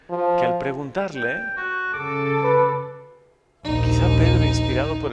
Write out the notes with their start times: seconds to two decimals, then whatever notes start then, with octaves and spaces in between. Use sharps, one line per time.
0.10 F3
1.16 G5
1.57 F#4
1.93 C#3 A4 D6
2.43 B4
3.64 A#1 D#2 D#4